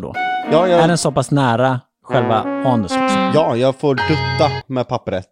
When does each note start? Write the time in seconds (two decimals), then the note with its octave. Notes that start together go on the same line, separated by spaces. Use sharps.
0.15 F#5
0.44 A#3 D#4
2.10 B2
2.44 C#4
2.91 C4
3.98 F#2 C3 G#4 A#5 G6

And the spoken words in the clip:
då? Ja, Är jag, den så pass nära själva anus liksom? ja, jag får dutta med pappret.